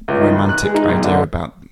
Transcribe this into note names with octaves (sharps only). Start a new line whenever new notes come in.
C#2
D#3
B4
F#6
G#3
D#4
B1
D3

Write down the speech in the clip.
romantic idea about